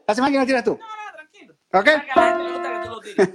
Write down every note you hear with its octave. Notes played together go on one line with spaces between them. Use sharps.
F4 E5 F5